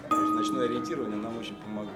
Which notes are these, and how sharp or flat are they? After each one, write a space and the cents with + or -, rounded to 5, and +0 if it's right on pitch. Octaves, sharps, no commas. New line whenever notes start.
D#4 +0 D#6 +0